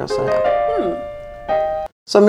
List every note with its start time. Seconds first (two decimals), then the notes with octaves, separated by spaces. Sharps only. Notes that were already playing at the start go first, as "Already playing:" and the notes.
0.10 G#4 C5
0.27 C5 D#5
0.44 D5 F5
1.49 D#5 G5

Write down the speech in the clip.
jag säga. Mm. Som